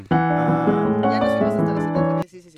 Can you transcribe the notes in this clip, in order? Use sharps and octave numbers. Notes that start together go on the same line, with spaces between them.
E3 F#5
D4
E3
G#3
A2
C#4 F#5
A2 D5
G#3 E5
E3
D4 D5
E3 C#5